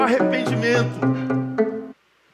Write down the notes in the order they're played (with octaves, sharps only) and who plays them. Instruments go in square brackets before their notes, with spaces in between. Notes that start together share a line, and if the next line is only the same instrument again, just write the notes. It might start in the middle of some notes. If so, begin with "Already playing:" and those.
Already playing: [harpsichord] A3 [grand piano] E4
[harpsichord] F#3 [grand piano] D#4
[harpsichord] B2
B2
[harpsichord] C3 [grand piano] C4
[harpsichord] C3
A3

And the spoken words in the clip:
arrependimento.